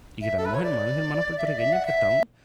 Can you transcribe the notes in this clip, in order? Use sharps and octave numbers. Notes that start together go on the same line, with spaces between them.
E5
A4
B4
C#5
D5
E5
D5
E5
F#5
E5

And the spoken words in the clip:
y que tenemos hermanos y hermanas puertorriqueñas que están